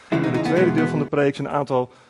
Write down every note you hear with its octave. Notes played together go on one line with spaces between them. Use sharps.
E2 C#3 E3 G#3 E4
D#4
D#4
B3
E2 B2 G#3 B3
B3